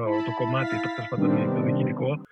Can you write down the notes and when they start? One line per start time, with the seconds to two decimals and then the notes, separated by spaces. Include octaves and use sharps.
0.06 E4 A5 B5
0.55 E4 F5 A6 B6
1.15 C3 D#3 G3 B3 C4 D4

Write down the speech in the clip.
το κομμάτι, τέλος πάντων το διοικητικό,